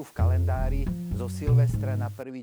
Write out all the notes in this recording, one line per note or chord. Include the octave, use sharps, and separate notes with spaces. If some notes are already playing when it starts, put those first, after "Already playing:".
F2
E1 D4
F3
F#2
B2
G#2 C#3